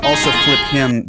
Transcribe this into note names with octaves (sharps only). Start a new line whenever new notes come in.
D#4
G#4
F4
G#4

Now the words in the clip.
also flip him